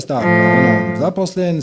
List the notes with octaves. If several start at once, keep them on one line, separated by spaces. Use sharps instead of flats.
A2 F3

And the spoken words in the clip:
stavka, ono, zaposlen,